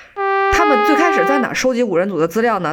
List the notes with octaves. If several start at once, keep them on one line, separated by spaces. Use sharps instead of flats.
G4
G#4
G4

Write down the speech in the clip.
他们最开始在哪收集五人组的资料呢？